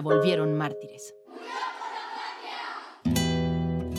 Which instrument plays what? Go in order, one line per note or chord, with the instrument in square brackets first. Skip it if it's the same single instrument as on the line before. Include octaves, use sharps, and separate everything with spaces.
[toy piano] G#4 C5 D#5 C#6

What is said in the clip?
volvieron mártires.